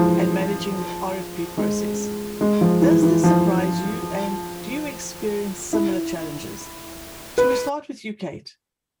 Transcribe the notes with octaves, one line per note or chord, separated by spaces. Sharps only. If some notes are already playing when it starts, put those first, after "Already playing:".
Already playing: E3 F3 G#3
G#3
G#3
F3
E3
E3
F3
E4
B4